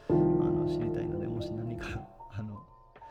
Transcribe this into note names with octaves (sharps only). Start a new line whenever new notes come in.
C2 D#3 F3